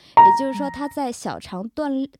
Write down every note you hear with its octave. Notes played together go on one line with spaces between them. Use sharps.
A#5